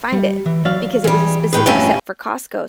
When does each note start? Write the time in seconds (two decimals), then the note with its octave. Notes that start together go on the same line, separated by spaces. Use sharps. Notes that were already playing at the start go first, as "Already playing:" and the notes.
0.12 G3
0.46 E3
0.65 F#3 D5 F5
1.04 E3 G3 G#4
1.53 A2 G#4 B4 G5
1.66 G2 F3 A3 C#4 E5 G5